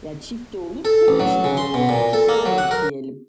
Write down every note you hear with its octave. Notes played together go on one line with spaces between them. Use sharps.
A4
A1
F#3
C#3
C6
B2
A#2
A4
A#3
F#3
F#5
A#4